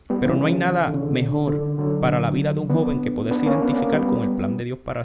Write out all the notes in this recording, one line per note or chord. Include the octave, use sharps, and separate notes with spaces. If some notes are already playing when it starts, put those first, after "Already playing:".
G3 B3
C#3 E3
D3
C#3
D3
D3
D3 F#3
B3 D4
B3 D4
A#3 C#4
B3 D4
A#3 C#4
G3 B3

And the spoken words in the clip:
pero no hay nada mejor para la vida de un joven que poderse identificar con el plan de Dios para